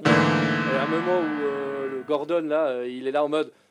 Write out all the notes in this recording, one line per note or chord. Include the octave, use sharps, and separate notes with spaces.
G#2 D3 E3 A3 A#3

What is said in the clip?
Mm. Et à un moment où euh, le Gordon, là, euh, il est là en mode